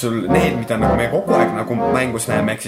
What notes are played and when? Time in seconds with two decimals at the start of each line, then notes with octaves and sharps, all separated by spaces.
0.27 D2 D3 F#3 A#3
0.77 D2 C#3 E3 G3 C4
1.26 F3 A3 C4 F4
1.77 E2 C#3 F#3 A#3
2.26 F#2 D#3 G#3